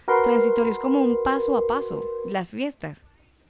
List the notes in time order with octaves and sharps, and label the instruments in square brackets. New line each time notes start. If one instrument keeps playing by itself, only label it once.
[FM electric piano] F#4 A#4 B4 C6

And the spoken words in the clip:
transitorio, es como un paso a paso, las fiestas.